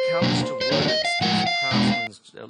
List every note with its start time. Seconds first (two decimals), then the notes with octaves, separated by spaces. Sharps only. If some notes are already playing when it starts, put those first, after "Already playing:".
Already playing: C5
0.22 B2 F#3 A#3 D4
0.61 C5
0.71 D#3 F#3 A#3 D4 C#5
0.82 D5
0.88 D#5
1.05 F5
1.21 A2 F3 G#3 F#5
1.47 F5
1.71 B2 G#3 B3 D4